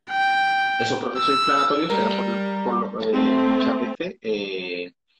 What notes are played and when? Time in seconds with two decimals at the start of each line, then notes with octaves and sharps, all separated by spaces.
0.11 G5
1.17 E6
1.90 G3 A#4
3.12 A3 C4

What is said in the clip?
Esos procesos inflamatorios se dan por, por eh, muchas veces eh,